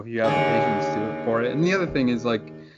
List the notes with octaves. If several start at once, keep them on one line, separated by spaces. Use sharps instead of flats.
D#2 D3 G#4